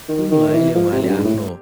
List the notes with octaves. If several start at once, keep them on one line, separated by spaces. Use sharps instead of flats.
D#3
D#3
D#3
E3
F3
C3
F#2
G2
G#2
A2